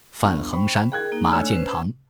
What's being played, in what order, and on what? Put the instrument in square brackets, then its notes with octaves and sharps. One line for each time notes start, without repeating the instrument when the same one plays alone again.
[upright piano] G1
[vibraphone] C5 G5 [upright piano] B5 C#6
[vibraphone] G#4 A#4 [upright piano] G5 F#6 G#6
[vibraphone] A#3 D#4
[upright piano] A3 D4 E6 [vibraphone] C#5 G#5
[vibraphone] C#4 B4 C5 [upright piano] E7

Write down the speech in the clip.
范恒山、马建堂、